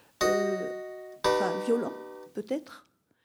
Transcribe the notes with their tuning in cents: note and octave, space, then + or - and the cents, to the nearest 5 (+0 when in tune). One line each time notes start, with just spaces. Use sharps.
F#4 +0 D#5 +0
D#4 -40 G4 -30 B4 +0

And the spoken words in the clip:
enfin, violents, peut-être.